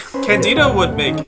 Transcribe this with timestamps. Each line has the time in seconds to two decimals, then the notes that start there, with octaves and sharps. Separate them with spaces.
0.14 C#4 B4 C5
0.56 D2 G2 A#2 F#5
0.93 A3
1.07 D#3 C#4 D#4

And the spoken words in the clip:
Candido would make.